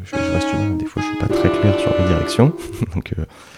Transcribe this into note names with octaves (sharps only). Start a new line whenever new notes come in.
C#4 D#4
D#4 G#4
B2 A3 D4 E4 F4 G4 D5